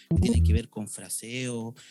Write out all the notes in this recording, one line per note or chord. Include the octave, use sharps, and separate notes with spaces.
E3
F2
F#3
A#3
E2